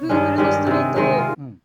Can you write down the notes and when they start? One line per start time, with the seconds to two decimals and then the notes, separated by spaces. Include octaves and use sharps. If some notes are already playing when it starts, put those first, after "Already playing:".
Already playing: C#5
0.09 G2 D#3 G#3 C#4
0.38 G2 D#3 G#3 C#4 G4
0.67 C3 D#3 G#3
0.96 C3 D#3 G#3
1.18 F4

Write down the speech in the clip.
Google のストリートうん。